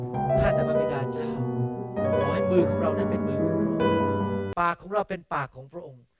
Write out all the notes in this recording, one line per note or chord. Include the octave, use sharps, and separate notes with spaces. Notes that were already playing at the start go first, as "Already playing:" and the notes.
Already playing: B2
C#2 G5
G3 E5
D#5
A#3 D#5
G3 B4
B2
A#3
B2
B2
G3
G2 D#5
C#5
B4
G2 C#5
G2
G2
G#3
G2
G#3
E3
G#3
G2 B4
G2
G2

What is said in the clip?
ข้าแต่พระบิดาเจ้าขอให้มือของเรานั้นเป็นมือของพระองค์ปากของเราเป็นปากของพระองค์